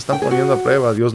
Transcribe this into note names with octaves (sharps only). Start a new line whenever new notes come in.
G5
G#4
F#4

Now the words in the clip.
están poniendo a prueba, Dios